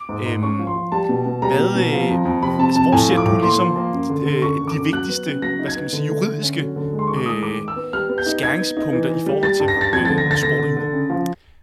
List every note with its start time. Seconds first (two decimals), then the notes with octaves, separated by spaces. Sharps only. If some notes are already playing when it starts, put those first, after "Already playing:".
Already playing: D6
0.09 G#2
0.26 G#2
0.42 C#4 C#6
0.59 F3
0.67 C6
0.76 F3
0.92 G3 A5
1.09 B2
1.26 B2
1.42 G3 A#5
1.59 B2
1.75 B2
1.93 F3
2.09 F2
2.25 F2
2.43 C3 B5
2.59 C3 A5
2.75 F2 A5
2.92 A2 G#5
3.09 F3
3.17 D6
3.26 A2
3.43 A#3 C6
3.59 F3
3.76 A#3
3.93 F#2
4.09 D3
4.26 D3
4.42 F#2 C#6
4.59 D3
4.68 D6
4.76 F#2
4.93 F#3 F#6
5.09 B3
5.26 C#3
5.42 F#3 A#6
5.59 D#4
5.68 G#6
5.76 B3
5.93 D3
6.09 A3
6.26 D3
6.43 C#4
6.59 F#3
6.76 D3
6.93 G#3
6.99 C6
7.07 D#3 C#6
7.16 D6
7.26 G#3 D#6
7.43 D#3 D6
7.60 D#3
7.68 E6
7.76 B3
7.93 G3 F6
8.09 B3
8.18 G6
8.26 D#4
8.43 D#4 G#6
8.60 B3
8.77 D#4
8.93 E3
9.09 E3
9.26 G3
9.43 G3 A6
9.60 G2
9.68 A#6
9.76 G2 A6
9.93 F2 G#6
10.05 D3 A6
10.18 A#6
10.26 D3 A6
10.42 D3 A#6
10.59 D3
10.77 D3
10.93 C#3
11.10 F3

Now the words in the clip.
Øh, hvad, øh, altså, hvor ser du ligesom de, øh, de vigtigste, hvad skal man sige, juridiske øh, skæringspunkter i forhold til øh, sport og jura?